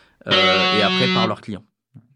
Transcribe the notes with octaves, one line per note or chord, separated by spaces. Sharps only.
F#3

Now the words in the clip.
et après, par leurs clients.